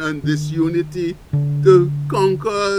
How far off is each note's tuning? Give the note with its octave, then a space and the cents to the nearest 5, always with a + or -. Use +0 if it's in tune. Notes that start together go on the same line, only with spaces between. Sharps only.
D3 +40
D3 -30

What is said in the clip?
and disunity to conquer